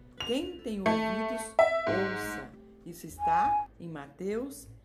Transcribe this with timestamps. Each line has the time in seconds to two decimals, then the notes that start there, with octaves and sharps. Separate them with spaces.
0.20 F7
0.86 A3
1.59 E5
1.87 G#2
3.19 G#5